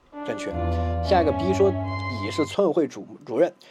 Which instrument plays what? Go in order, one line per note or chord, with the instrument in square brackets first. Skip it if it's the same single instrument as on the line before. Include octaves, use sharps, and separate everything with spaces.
[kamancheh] D4
[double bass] E2 [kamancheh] F4 D5
[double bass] G2 [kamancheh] C#4 E5
[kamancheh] C6